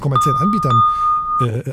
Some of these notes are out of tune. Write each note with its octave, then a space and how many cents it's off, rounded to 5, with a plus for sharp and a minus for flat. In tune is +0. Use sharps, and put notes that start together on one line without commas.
D#6 -30
D#6 -25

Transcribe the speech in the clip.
kommerziellen Anbietern äh,